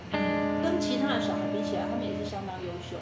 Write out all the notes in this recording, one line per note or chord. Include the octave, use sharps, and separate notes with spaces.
G#3 D4